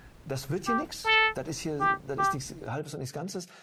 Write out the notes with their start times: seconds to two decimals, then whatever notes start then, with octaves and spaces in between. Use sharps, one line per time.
0.67 G4
1.04 A4
1.80 G4
2.19 G4